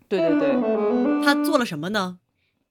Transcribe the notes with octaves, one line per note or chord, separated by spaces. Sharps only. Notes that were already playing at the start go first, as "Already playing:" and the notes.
E4
D4
C#4
B3
A3
G#3
B3
D4